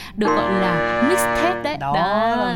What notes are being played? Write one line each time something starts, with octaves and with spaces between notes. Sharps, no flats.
A#2 D#4 A#4 D5 C6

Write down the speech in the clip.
được gọi là mixtape đấy. Đó, đó.